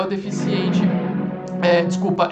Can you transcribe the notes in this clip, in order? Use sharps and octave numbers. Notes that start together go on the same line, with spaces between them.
D3 F3 F#3 G#3 B3
F#3